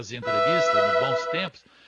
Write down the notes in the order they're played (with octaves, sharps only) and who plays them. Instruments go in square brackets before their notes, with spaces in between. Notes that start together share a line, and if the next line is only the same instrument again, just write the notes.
[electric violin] B4 E5